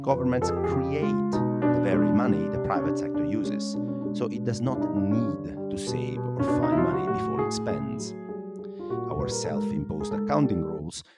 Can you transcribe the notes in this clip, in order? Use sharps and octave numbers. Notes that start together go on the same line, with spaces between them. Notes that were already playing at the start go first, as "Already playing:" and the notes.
Already playing: C#3
F2 B4
F2 A4
G#4
G4
G#4
C#3 G4
G#3 F4
B2 D#4
B2 D4
G#3 D4
C3
C3
C#4
C3 D4
C3 D4
G#3 C#4
B2 D4
C#4
G#3 D4
B2
G2 E4
D4
D#4
G2 D4
C#4
D3
G3
B2
B2
C#4
B2 D4
D#4
E4
F#3 F4
F#4
A2 F#4
A2 G#4
A3 G#4
F#3
G3 G#4
G3 G#4
F4
A#2 F#4
G3 B4
A#4
A4
G#2
A#4
G#2
G#4
G#2 A4
G3